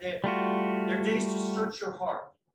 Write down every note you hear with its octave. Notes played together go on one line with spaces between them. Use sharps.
G3 A3 F4 F#4